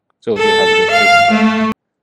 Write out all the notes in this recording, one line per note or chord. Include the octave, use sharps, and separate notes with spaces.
A4
F5
A3